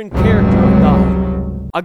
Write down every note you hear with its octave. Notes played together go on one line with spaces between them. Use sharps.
F1 C#2 G#2 F#3 G3